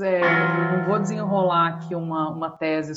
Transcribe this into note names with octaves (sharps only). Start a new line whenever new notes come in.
E3 F#3 C#4 D#4 F4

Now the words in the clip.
é, não vou desenrolar aqui uma, uma tese